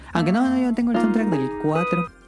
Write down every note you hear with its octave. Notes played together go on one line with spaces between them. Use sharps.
A3 A#3
A#3 D#4 F4
D#4
G#4
B4 D#6